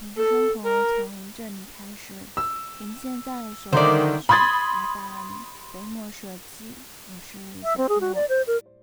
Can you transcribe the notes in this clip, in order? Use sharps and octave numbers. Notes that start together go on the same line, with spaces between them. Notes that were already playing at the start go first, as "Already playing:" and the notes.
A4
A#4
E6
D3 D#3 C5 D5 E5 D6
B5 C6 D#6 G#6 A6
E5
C4
G#4
F#4
D5
C5
A#4